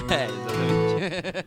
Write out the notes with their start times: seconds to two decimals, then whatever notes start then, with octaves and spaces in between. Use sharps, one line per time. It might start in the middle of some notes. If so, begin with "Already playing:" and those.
Already playing: B2
0.08 F#4
0.29 F#4
0.49 A2 E3 E4
0.69 A4